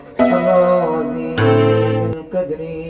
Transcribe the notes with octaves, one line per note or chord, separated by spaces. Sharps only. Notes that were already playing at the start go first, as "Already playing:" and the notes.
B3 D#5 E5
A2 C4 A4